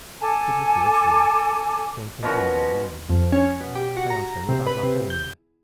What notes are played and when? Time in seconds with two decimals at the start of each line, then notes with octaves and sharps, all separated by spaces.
0.21 A4 G#5 A5 D6
2.23 B2 F3 C#4 F#4
3.10 F2
3.32 C#4
3.60 B2
3.75 G4
3.97 F#4
4.10 A#5
4.49 C3
4.66 B4
4.83 C3
5.10 G6